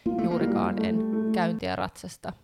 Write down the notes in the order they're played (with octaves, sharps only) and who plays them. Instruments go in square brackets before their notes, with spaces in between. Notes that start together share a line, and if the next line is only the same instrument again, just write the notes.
[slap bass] A#3 [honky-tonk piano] F4
[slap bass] A3
A#3
[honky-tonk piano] G3
A3
A3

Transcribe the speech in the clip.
juurikaan en käyntiä ratsasta.